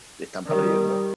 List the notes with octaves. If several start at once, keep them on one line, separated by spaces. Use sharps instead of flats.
D#3 G3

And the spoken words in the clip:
están perdiendo.